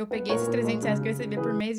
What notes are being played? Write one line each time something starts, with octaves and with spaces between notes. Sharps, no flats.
B3
A#2 A#4 C#5
A#2
G#3
C#3
C#3
C#3
E3 G#4 B4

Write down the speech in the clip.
eu peguei esses 300 reais que eu recebia por mês